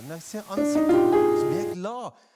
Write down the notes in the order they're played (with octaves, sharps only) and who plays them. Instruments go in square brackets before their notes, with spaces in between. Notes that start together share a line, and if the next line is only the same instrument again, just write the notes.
[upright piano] D4
D#4
F4
G4
G#4